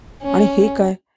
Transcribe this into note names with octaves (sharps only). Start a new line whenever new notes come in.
C#4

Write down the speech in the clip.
आणि हे काय?